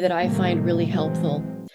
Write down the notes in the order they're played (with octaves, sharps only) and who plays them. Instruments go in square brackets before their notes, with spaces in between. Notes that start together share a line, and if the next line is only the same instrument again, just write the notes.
[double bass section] A2 C3 D#3 G3 A3 A#3
E3 F#3 G#3 C4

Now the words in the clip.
that I find really helpful.